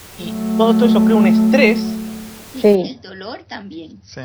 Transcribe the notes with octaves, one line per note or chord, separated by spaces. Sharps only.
F#3 A3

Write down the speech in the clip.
y todo, todo eso crea un estrés. Y el dolor también.